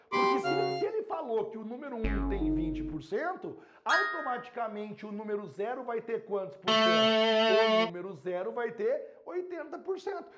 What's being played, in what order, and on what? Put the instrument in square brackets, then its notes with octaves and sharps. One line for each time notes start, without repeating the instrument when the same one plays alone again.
[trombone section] B2 G4 [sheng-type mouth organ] B5 C6 D6
[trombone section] C#3 F#4 [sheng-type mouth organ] F5 F6
[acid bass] G1 [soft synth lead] C#4
[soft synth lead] D#4
[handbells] D#6 F6 G6 G#6 A#6
[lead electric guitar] A3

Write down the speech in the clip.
Porque se, se ele falou que o número 1 tem 20%, automaticamente o número 0 vai ter quantos por cento? O número 0 vai ter 80%.